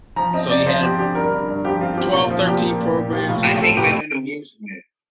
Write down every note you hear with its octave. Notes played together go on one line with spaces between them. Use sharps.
F3 A#5
C4 D#5
C4 D5
F3 C5
C4 G4
D3 G4
G2 A#4
G2
G2
F3 G4
C4 F4
C4 G4
A#2 F4
F3 F4
A#2 G4
A#3
A#2
A#2
F3 G4
A2 F4
A2 G4
C4 A4
A2 G4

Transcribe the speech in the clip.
So you had 12, 13 programs. I think that's the movement.